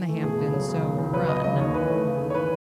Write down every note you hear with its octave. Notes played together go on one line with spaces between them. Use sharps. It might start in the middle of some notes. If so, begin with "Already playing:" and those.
Already playing: E3
A3
B2 G#4
C#2
F#3
C#2
B2
C#2
F#3 B4
C#2 D#5
C#3 D#5
D#2 C#5
E3 B4
A3
C#3
D#2
C#5
E3 B4